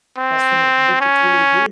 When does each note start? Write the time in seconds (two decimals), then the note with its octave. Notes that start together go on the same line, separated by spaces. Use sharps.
0.18 C4
1.01 C#4